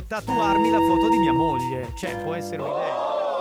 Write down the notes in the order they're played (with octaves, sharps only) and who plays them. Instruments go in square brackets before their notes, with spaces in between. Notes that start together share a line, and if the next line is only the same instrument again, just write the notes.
[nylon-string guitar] E3 G#3 B3 [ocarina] A#5
[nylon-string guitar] G2 F4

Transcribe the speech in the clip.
tatuarmi la foto di mia moglie. Cioè, può essere un'idea.